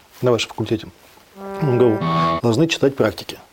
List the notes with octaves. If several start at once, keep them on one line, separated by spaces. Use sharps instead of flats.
G3
E2 C#6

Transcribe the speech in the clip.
на вашем факультете МГУ должны читать практики.